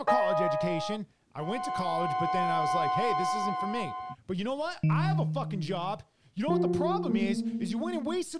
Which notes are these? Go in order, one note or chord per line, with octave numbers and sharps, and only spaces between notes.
D#5 G#5 B5
F#5 C6
D#3
F3 F4 F#4
A3 A#3